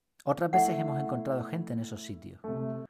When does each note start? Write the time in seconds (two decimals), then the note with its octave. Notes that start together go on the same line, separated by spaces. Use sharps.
0.53 A3 E4 F#5
2.44 C3 A3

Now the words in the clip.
otras veces hemos encontrado gente en esos sitios.